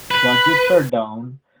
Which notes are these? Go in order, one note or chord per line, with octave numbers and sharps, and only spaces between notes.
B4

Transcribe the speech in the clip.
budgets are down,